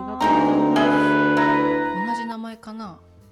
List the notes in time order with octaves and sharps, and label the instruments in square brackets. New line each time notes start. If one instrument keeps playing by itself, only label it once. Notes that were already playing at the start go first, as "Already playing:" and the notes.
[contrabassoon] D2 [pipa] E3 D#4 A#5
[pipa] G#4 D#5 E5 [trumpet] B4
[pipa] E4 [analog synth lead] A#5